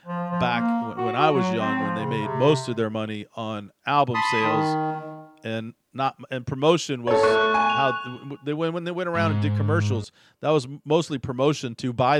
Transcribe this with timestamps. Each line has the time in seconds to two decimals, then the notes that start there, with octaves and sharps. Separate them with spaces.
0.06 F3
0.29 F3
0.51 A#3
0.98 F#4
1.18 F#4
1.33 F#3
1.59 C4
1.79 F3
1.97 C#3
2.22 C3
4.14 A5 B5 C6 D#6
4.44 D#3
7.07 A4 C#5
7.23 A3 C#6 F#6
7.54 G#5
7.70 F7
9.15 G#2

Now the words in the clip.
back when I was young when they made most of their money on album sales and not and promotion was how they when when they went around and did commercials, that was mostly promotion to buy